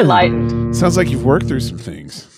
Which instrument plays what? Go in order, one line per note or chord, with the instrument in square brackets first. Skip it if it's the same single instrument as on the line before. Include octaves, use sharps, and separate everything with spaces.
[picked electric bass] D1 A#2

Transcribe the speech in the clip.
enlightened Sounds like you've worked through some things.